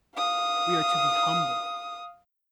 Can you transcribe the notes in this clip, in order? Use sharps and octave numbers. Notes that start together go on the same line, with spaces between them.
F5 D#6